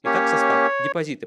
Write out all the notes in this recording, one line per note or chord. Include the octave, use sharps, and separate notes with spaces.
A#3 C#4 G4 C#5